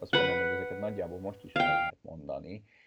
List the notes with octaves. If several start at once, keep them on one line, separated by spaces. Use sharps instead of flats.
B4 F#5
F5 G5